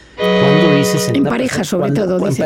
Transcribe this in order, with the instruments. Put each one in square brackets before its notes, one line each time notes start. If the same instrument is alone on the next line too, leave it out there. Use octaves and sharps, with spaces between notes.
[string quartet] F#3 B4 D#5 [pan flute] G#4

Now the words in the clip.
¿Cuándo dices En una pareja, persona- sobre cuando- todo, En dices.